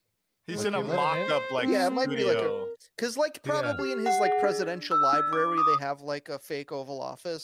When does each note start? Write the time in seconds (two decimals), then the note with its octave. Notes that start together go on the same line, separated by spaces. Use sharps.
0.51 G#3
0.91 C5
1.61 C4
2.10 A#4
3.63 F6
3.79 G4
4.06 F#5
4.23 G#4
4.43 D4
4.91 E6
5.13 D4
5.33 D6
5.58 D#6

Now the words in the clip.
He's Like, in a you let him in? mock-up like Yeah, it might be like a- Because, like, Yeah. probably in his like presidential library, they have like a fake Oval Office.